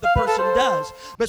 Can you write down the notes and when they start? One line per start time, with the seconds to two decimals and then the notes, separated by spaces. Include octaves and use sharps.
0.05 F5
0.16 B4
0.27 A4
0.39 C5